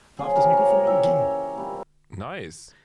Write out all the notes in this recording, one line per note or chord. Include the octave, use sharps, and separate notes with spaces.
C#3 F3 A#3 C#4 F4 G#4
G4 A#4
A#4 C#5
A#4 C#5
E3 A#3 C#4 E5 G5
A#2 G3 C4